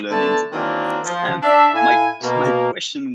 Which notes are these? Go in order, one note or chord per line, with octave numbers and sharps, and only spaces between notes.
D3 A3 B3 A5
D#3 E3 F#3 A#3 C4 D4
F3
D4 E5
A2 E4 F5 G#5
B2 A#3